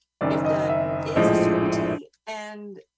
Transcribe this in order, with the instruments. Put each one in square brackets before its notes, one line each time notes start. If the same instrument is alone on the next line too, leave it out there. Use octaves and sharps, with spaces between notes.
[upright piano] F#1 F#2 D#3 D5
D#5
E5
A#1 A2 F3 G#3 D#5